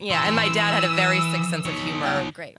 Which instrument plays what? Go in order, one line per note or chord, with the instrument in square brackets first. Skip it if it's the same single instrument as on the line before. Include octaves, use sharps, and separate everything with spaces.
[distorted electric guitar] E3 C6 [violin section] E6
[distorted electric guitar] D#4 C#5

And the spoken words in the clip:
Yeah, and my dad had a very sick sense of humor. Oh, great.